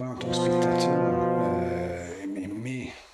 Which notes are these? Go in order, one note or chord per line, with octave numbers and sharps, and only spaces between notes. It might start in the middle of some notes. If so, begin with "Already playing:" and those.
B2 F3